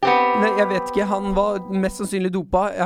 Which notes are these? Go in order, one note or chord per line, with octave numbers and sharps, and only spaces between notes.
B3 C4 G4